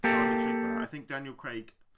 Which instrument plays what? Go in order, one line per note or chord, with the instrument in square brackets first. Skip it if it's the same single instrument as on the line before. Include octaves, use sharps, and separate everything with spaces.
[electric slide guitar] A#3 G4 A4